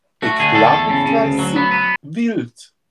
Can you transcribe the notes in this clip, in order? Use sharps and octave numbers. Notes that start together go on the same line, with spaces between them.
A3 F#4
D3 G#4
A3 A4
E2
C#3
C#3
D2
F#3
B3
B3